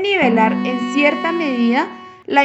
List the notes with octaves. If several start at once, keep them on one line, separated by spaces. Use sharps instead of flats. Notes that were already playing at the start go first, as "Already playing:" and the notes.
G3 B3 F#4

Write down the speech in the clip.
nivelar en cierta medida la